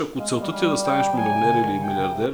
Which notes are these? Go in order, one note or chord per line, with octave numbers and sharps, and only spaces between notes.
G#3 F5
G#3
G3
G3
G5
F3
F#3 G#5
C3
C#3
D3
D#3
C#3
C3 G5
C#3
C3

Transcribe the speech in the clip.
ако целта ти е да станеш милионер или милиардер,